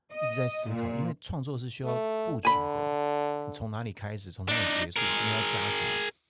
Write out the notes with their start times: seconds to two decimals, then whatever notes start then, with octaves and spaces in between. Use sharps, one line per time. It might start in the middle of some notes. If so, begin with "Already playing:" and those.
0.12 D#5
0.69 A#2
1.84 A3
2.45 D3 G#5 B5
4.49 D4 D#4
4.96 G#4 A#4